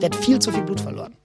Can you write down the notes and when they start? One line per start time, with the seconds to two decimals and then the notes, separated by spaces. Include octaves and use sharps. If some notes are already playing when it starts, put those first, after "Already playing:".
Already playing: G3 A#3
0.11 G#2 G#4
0.32 G#2
0.47 E4
0.54 D#3 G4
0.75 G#2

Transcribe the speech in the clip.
Der hat viel zu viel Blut verloren.